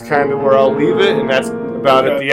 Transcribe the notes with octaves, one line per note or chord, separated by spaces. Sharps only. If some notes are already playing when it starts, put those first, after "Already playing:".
Already playing: A#2
A4
D#3 G#3 G#4
C3 A3 A4
D#3 A#3 A#4
A3 A4
C3 G#3 G#4
A3 A4
F3 A#3 A#4
A2
F3
A2